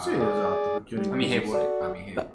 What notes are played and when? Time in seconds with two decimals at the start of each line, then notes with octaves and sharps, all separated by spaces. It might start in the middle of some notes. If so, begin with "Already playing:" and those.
0.20 G#4 D5
0.97 G3
1.53 F#4 A4 D5